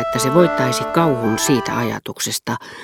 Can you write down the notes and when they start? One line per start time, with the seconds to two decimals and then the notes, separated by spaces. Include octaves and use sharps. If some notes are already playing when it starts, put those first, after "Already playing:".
Already playing: E5
0.15 A3
0.37 D4
0.58 A3
0.80 D4
1.01 A3
1.23 E4 G5
1.39 A5
1.45 G4
1.56 B5
1.68 E4 D6